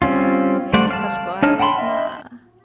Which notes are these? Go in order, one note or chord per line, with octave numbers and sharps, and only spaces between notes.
G3 C4 C#4 F4
G3 A3 C5 D5 F#5
F5 A5
D4 D#4 C#5 A5 F6
F#5 G5 A5 B5 C6
D#5 E5